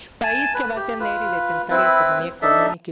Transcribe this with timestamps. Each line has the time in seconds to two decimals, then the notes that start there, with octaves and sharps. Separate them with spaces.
0.23 G#5 A5
0.54 B4
0.76 G4
1.00 F4 B4
1.70 C4 E4 B4
2.42 D4 D#4 A4 E5